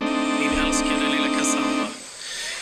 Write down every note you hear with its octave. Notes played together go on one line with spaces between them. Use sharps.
A3 C4 D4 D#4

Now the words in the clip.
Min älskade lilla Cassandra.